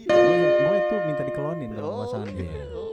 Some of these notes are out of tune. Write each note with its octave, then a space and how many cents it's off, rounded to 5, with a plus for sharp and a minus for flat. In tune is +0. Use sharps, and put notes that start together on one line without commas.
F4 +15 D#5 -45